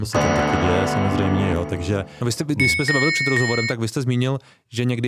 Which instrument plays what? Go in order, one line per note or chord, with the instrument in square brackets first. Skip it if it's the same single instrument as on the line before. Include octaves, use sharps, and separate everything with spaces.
[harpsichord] D2 [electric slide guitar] D3 B3
[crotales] C#7
A#6
A#6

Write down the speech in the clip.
To se tam taky děje samozřejmě, jo, takže... No vy jste, když jsme se bavili před rozhovorem, tak vy jste zmínil, že někdy